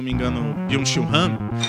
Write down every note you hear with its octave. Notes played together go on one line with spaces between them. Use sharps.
A#1
D#2
D3
F#3
A2
C3
E3
A2
A2
G#2
A#2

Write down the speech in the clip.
me engano, Byung-Chul Han,